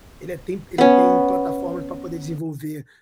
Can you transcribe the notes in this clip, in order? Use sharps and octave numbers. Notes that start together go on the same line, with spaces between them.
B3 C#4